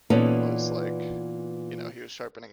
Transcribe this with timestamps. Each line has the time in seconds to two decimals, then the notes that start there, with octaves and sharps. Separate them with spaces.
0.10 A#2 E3 B3 C#4 D#4 A4